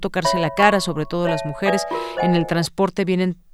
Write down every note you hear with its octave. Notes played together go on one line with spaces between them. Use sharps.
C#5 E5 B5
C#6
C#5 E5 A5
B4 D5 E5 G#5 D#6
F4 F#4 A#4
C5 D#5 F#5 G#5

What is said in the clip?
tocarse la cara, sobre todo las mujeres. En el transporte vienen